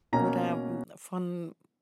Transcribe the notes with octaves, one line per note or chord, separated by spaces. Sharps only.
B2 A#3 C#4 A#5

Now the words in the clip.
oder von,